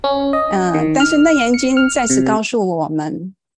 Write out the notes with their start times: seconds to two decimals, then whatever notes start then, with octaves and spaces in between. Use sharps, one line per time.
0.04 C#4
0.33 D#5
0.74 D#3
1.00 F6
1.54 C#7
1.77 F6
2.10 C3